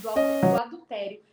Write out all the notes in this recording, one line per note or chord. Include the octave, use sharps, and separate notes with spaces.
C#4 D#5
F#3